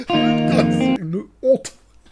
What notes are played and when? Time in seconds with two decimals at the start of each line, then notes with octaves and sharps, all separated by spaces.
0.10 F4
0.13 D#3 A#3 D#4
0.48 F2
0.81 C4